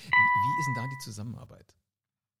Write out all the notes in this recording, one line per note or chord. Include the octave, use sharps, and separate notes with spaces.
B5